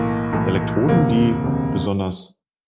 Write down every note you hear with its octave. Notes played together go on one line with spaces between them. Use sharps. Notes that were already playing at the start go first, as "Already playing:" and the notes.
Already playing: B1 A2 E3 A#3
B1 A2 E3
E1 D2 C3 A#3
E1 D2 C3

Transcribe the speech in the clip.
Elektroden, die besonders